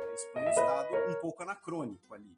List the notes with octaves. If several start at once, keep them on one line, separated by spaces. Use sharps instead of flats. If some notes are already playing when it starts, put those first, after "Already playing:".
Already playing: A#4 C#5
D#5
E5
B4 D#5
A#4 C#5